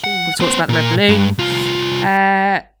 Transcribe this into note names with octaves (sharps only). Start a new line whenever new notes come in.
F#5
B3 C5
A#2 A#4
G2
C2 F4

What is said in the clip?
we've talked about the red balloon. Uh,